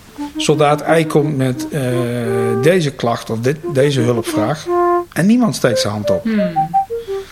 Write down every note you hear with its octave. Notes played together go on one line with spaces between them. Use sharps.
D4
D#4
D#4
D4
D#4
D#4
D#4
D#4
F4
G4
F4
A4
D#4
F4
F4
D#4
F4
C5
D5
D#5
G5
G5
A#4
G4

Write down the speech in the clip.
Soldaat I komt met eh, deze klacht of dit, deze hulpvraag. En niemand steekt zijn hand op. Hmm.